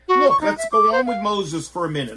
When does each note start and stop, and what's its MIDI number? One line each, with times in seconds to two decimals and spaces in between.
0.08 0.28 66
0.29 0.39 85
0.41 0.56 63
0.58 0.67 76
0.72 0.90 86
0.92 1.01 72
1.06 1.22 77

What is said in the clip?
Look, let's go on with Moses for a minute.